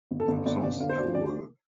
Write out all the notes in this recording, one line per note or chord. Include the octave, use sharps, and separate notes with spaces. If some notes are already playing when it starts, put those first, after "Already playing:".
G1
A4
G1
G1 D5
G1 D5
D3 F5
C5
D2 D5
D2 D5